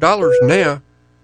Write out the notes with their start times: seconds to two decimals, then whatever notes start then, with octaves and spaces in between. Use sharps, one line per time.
0.22 B4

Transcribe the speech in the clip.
dollars now